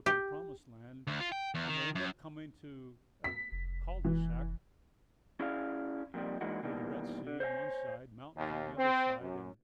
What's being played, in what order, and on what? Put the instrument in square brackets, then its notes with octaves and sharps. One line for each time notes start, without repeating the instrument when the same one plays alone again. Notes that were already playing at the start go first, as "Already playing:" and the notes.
[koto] G4
[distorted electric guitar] D2
F4
G5
E2
D#3
F#2
[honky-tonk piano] B6
[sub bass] F1
[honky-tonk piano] E3
[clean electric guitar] C#4 E4 G#4 D5 F5
F2 A#2 D#3 G3
E3 G#3 A#3 D4 D#4 F#4
B2 D#3 E3 G3 A#3
D3
C5 C#5 E5 G#5
[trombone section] D#2
C4
F#2